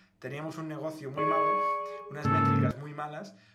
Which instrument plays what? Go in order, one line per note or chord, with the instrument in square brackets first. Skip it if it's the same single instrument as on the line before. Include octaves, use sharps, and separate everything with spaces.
[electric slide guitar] G#4 D5 [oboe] C#6
[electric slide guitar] G#2 C#3 A#3 [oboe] A4